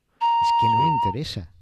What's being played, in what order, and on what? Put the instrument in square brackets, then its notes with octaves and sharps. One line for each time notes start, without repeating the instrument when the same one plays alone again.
[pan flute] A#5